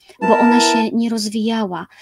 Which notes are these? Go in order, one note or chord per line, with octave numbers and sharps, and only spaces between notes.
B3 E4 A#4 A5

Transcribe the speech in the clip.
bo ona się nie rozwijała,